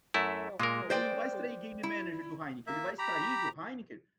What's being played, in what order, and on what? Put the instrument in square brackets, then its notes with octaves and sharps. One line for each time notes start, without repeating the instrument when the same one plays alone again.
[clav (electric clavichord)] F#2 A3 E4
[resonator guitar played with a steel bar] A#2 [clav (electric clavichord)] G#3 A#4
[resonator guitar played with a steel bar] C5 D5 G5
E4
[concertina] A#3 E5
G4 A#5 B5